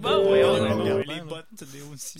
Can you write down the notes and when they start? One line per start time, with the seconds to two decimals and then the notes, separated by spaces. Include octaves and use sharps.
0.05 G3 A4
0.23 G3
0.32 C5
0.41 A2
0.59 A2
0.78 G3